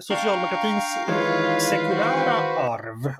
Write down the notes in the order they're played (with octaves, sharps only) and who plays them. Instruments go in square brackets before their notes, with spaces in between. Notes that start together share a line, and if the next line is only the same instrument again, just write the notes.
[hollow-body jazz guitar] D4 [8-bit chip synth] F5 [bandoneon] G5 A#5 C#6
[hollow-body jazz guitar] D#3 E3 G#3 [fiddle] F4 B4 [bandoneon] C#5
[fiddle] F#4 B4 [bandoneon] C5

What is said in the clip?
socialdemokratins eh, sekulära arv